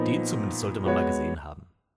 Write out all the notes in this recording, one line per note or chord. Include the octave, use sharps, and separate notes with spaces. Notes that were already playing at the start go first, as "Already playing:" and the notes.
Already playing: A#2 F3 B3 D#4
G#3 B3 F#4 C#5